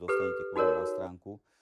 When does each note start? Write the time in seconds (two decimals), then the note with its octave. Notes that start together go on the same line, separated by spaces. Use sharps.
0.08 G4 A4 B4
0.56 D#4 F#4 A4 A#4 C#5